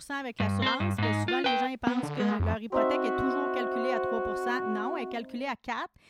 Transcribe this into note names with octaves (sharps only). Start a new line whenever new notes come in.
G2
C4 C5
G2
G#2 D#4
F4
B4 G5
B3
D3
G#3
F2
C4 D#4 F#4 E5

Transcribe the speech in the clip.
avec l'assurance, bien souvent les gens ils pensent que leur hypothèque est toujours calculée à 3 Non, elle est calculée à 4